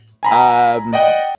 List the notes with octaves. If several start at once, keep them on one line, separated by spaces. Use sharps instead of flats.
G#5 A#5 B5
D5 D#5 F#5 G5